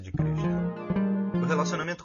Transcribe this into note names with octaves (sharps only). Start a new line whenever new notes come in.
D3
A#2 D#3
G#3
F3
A#2
D4
F3
A#2 G3
A#2
F3 F4
D4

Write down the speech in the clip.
de Krishna. O relacionamento